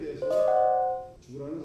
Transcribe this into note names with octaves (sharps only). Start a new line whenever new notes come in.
C5
D#5
D5
F#5
C5